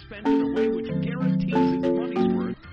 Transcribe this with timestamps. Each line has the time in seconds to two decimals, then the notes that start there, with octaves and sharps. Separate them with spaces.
0.24 A#3 C#4 A4
0.56 A#3 C#4 A4
0.89 D#3 F#3 C4
1.20 D#3 F#3 C4
1.51 C4 F4 A4 C#5
1.83 C4 F4 A4 C#5
2.16 F#3 A#3 C#4 F#4